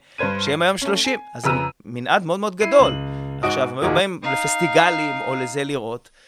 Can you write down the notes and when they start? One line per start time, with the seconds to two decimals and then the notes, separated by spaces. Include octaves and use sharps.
0.18 G2 B4 C5 G#6 D#7
0.47 C7
0.82 A3 C#4
1.04 G#5
1.44 F2 C#3 B4 A#5 E6 D#7
2.60 E4 C7 D#7
2.79 C#2 F#7
3.43 G#2 F#4 D#5 D7
3.82 D#2 A#2 D#4 F#4 G#4
4.23 D#4 F5